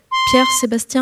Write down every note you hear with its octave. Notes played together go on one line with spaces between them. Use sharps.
C6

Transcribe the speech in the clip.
Pierre